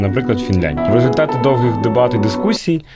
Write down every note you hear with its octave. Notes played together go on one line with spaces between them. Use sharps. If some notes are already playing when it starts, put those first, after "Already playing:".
Already playing: F#4
B2
B3
B2
B2
E2 E4
B3 F#4
G#4
G#3
B3 A4
B3
A4
E2
F#3
B3
F#3
B3